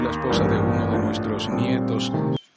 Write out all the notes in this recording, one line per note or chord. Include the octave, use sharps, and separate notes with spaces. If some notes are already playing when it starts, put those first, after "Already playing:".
Already playing: D#2 D#3 A#3 D#4
A1 G2 F3 A#3
A2 A3 D4 F4
A#2 G3 C4
C3 D#3 A3